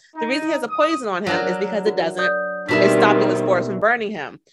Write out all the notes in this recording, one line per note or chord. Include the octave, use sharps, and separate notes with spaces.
D#4
D#6
F#3 D4 A#4
F#4
D5 D#6 G6
B2 D#3 G3 C4 D4 E4 F#4 B6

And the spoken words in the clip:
the reason he has a poison on him is because it doesn't it's stopping the spores from burning him.